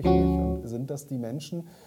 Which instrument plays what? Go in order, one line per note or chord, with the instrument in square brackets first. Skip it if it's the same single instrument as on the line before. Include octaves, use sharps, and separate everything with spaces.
[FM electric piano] D2 F3 C#4 F#4